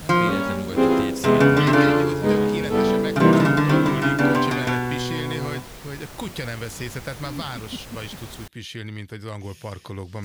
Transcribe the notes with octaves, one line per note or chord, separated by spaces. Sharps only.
F3
G3 A#3 C#4
E3 G3 C4 F4 G#4
C3 E3 G#3 B3
C#3
D3
C3
C#3 D4 F4 A4 D5
G#3 B3 D#4
G3 B3 E4 A4
C#3
C3 E3 G3 A#3 D#4
C3
D3
C#3
D3
D#3 G3 C4 E4
D3
C#3
C#3 B3 D4 G4
C3
B2
B2